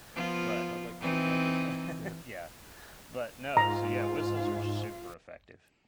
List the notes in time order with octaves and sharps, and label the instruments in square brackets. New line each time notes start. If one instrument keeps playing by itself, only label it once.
[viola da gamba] F3 B3 F4
E3 C4 D#4
[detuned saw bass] G#2 [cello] F4 F5 [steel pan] A#5